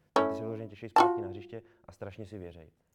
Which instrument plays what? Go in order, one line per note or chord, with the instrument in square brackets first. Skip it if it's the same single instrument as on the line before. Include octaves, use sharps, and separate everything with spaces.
[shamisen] A3 C#4 E4
F4 F#4 A5